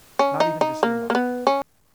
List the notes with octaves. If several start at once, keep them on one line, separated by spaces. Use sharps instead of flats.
C#4
D#4
D#4
A#3
A#3
B3
C#4